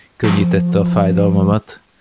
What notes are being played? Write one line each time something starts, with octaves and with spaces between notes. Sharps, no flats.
F3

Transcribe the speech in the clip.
könnyítette a fájdalmamat.